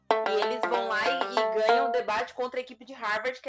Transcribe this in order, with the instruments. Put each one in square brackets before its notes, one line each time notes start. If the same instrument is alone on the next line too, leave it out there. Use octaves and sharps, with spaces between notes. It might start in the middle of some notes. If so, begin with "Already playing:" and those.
[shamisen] A3
G3
A3
F3
G3
F3
G3
A3
A#3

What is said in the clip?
e eles vão lá e, e, ganham o debate contra a equipe de Harvard, que